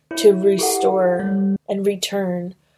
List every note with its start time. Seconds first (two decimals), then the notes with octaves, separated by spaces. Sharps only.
0.11 E4 C#5
0.59 G4 A4 F#5
1.20 G3 C#5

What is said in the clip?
to restore and return